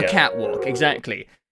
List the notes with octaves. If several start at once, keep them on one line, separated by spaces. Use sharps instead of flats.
A#4 C#5
G#4 C5
F#4 A#4
F#4 A#4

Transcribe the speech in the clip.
a catwalk exactly